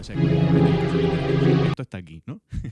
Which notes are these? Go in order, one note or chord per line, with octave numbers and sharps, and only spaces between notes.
F2 C#3 E3 G#4
G4
G4
F#4